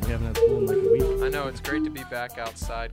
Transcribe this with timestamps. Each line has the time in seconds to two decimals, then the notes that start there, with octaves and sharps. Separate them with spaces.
0.36 A#4
0.49 G#4
0.60 G4
0.74 G4
0.85 A#4
0.97 G4
1.71 D#4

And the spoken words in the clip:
We haven't had school in like a week. I know it's great to be back outside.